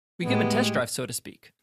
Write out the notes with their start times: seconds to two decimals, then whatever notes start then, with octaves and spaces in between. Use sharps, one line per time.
0.24 A2 G#3 B3 G4